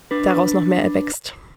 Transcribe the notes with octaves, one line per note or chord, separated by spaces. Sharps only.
D4 B4